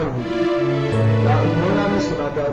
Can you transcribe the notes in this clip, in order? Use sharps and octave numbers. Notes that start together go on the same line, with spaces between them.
E4 F4 D5
C#3 A4 E5
A2 D4 A#4 B4 C#5
E3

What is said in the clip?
رو می‌دونیم در مهم هم نیست که من در